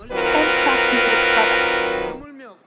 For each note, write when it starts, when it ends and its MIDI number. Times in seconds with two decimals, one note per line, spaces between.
0.12 2.15 51
0.12 2.15 54
0.12 2.15 60
0.12 2.15 65
0.12 2.15 70
0.12 2.15 71